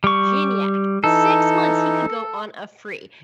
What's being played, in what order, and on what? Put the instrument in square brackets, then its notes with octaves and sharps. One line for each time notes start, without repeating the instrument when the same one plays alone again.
[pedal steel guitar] G3 C#6
[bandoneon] E3 D#4 [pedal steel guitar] A4